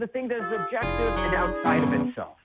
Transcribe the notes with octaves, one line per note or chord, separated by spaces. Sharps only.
F4 G4 A4
F1 D4 E4 F4 G#4
F#3
E2 G2 C#3 B3